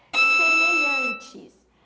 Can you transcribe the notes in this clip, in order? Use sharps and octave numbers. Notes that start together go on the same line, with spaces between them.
E6